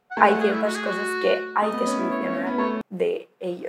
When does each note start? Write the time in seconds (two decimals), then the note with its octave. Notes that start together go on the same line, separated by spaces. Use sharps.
0.11 F#5
0.17 A3 G#5
0.28 F#5
0.40 G#4
0.52 E4
0.65 F#4
0.75 G#4
0.86 F#4
1.62 A3 D#5
1.73 B3
1.86 C#4
1.99 E4
2.10 C#4 C#5
2.23 C#4
2.26 C#5
2.34 C#4
2.47 B3
2.58 A3 C#5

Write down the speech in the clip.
hay ciertas cosas que hay que solucionar de ello.